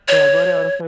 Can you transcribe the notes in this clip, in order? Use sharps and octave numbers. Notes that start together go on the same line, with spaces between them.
C#5